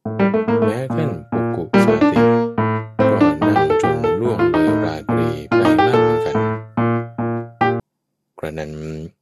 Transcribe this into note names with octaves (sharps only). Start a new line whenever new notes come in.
A2
G3
A3
A2 A#3
A3
A#2
A#2
A#2 G3
A3
D4
A#2 A#3
A2
A2 C4
D4
A2 D#4
G4
A4
A#2 G4
A4
A2
F4
D#4
A2
A#2
A#2 F4
D#4
G4
A#2 A4
A2
A#2
A#2
A#2 G4